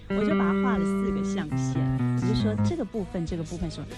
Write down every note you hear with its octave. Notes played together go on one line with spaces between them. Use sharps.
G3
G#3
G3
C3
C3
B2
B2
G#2
G#2